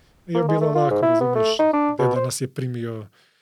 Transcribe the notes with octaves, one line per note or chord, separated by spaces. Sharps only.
A#3
G#3
A3
F4
G#2
E4
B3
A3
D#4
D4
B2
C5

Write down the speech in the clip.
je bilo lako, razumeš, deda nas je primio